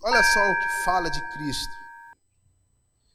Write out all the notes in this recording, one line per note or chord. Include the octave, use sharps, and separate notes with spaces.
A#5 G6 G#6 D7